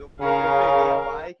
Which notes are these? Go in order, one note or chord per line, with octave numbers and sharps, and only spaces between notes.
C#3 A#4 F5